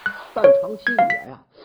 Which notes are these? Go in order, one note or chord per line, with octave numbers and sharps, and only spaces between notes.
F#6
C#5
G#6
F5
B6